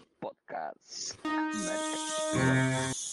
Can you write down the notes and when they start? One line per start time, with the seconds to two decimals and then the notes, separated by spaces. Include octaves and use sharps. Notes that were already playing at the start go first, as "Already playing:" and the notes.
1.25 D#4
2.34 C3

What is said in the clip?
Podcast American People.